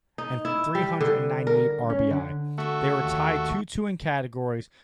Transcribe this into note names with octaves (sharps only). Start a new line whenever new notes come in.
D#4
E4
G3
D3
A#4
C#4
D3
A3 F#4
D#2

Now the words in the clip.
and 398 RBI. They were tied 2 2 in categories,